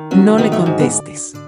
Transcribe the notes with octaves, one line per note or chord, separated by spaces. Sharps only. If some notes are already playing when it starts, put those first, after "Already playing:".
Already playing: D#3
F#3 C#4
D#3 B3
A3
G#2
B3